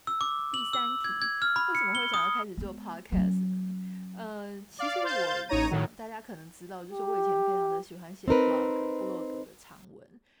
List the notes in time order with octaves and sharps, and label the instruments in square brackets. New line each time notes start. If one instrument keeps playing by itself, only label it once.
[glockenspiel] E6
D6
F#7
E6
G#6
G#6
F6
B5
C#7
G7
D#6
[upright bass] G#3 B3
F#3 C#4
[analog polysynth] D5 F5
C5 F5 C6 G6 A6
A1 D#4 C#5 A#5 D#7
A2 D#3 F#3
[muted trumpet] G4
[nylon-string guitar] C4 D#4 A#4 B4